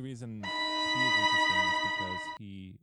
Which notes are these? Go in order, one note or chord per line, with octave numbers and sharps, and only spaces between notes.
D#4 B5